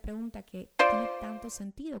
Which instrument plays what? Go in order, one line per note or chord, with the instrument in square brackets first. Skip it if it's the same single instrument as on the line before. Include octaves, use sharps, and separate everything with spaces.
[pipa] F4 C5 D5